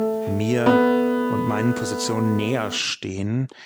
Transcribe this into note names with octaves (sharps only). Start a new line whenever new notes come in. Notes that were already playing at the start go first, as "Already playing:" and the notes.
Already playing: A3
B3